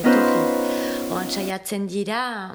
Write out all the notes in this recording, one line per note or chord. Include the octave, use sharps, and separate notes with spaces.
B3 C#4 D#4 F4 B4 C5